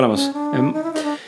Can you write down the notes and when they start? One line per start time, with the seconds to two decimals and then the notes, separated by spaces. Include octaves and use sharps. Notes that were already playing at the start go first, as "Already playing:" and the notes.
0.13 C#4
0.33 D4
0.73 D#4
0.84 E4
0.93 D#4
1.03 D4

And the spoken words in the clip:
olemas. Ehm,